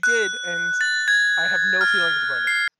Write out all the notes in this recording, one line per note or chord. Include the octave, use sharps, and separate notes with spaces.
F#6
A6
G#6
F6
C7